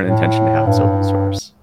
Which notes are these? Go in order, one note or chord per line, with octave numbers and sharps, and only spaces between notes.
A2
G2